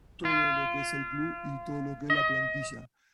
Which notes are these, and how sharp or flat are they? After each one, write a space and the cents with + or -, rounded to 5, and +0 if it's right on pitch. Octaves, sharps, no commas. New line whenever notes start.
F4 -25
D#5 +25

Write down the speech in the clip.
todo lo que es el club y todo lo que es la plantilla.